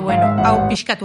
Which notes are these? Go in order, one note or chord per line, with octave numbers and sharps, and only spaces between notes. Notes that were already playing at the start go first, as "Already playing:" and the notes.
Already playing: D#3
G#2 F5
E5
A1 F#5
F#5